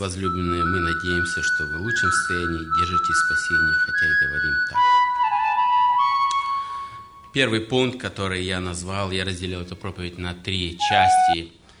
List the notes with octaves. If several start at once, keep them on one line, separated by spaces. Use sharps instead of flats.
E6
E6
F#6
F#6
G#6
F#6
E6
F#6
E6
F#6
F#6
G#6
F#6
B5
B5
A5
G#5
A5
B5
B5
C#6
G#5
F#5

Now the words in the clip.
возлюбленные, мы надеемся, что вы в лучшем состоянии держите спасение, хотя и говорим так». Первый пункт, который я назвал, я разделил эту проповедь на три части.